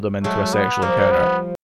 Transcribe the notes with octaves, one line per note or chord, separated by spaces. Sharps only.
F#3 G#3 A3
B3
F3 G3 A#3
B3